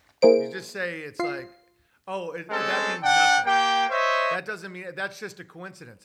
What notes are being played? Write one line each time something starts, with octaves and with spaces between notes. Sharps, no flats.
A#3 E4 G#4 A#4 C5 D7
F4 C7
G#3 C4 C#4 A4
D4 F#5 G5
A#3 G4 G5
C5 C#5 D#5 E5